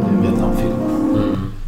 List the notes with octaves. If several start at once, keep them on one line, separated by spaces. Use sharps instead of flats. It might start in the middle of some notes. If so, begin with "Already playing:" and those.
Already playing: G#1 G2 F3 A#3
A#3
C4
C4
D#4
C#4
C4
C#4